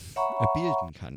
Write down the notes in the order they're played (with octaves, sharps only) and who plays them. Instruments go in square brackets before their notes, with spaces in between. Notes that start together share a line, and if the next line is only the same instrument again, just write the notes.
[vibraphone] C#5 E5 F#5 A#5 B5 C#6